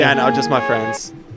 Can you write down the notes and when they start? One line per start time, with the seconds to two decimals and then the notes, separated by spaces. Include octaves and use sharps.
0.11 A#3 G#4
0.52 G#4 C#5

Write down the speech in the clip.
yeah, no, just my friends.